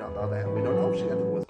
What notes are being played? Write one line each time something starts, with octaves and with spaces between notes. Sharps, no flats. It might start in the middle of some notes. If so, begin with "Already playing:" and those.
Already playing: B3 G#4
G#2
A1 B4
A4
G#4
F#3 A4
A1